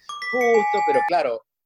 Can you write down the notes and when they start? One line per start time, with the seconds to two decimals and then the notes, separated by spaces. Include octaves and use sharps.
0.09 D6
0.22 B6
0.41 C#7
0.54 G#5
0.77 G#5
0.94 A6